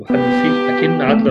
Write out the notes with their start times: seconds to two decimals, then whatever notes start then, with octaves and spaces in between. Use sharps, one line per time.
0.10 B3 G4
1.08 A3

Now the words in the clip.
وحد السيف أكن عدل